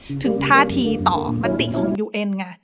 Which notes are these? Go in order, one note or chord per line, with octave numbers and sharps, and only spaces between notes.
C#3
G3 A#3
C#3
G3 A#3
F#2
D3 A#3
F#2
D3 A#3
A#2
F#3 C#4 E4
A#2
F#3 C#4 E4